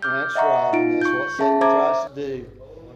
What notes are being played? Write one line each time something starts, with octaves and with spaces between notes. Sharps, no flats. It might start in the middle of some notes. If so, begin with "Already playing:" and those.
D6 F6 G6
D#5 E5 F#5 A#5 C#6
D#4 F4 D7
C#6 G6
C#4 G#4 E5 A5
C5 E5 A#5 D6 G#6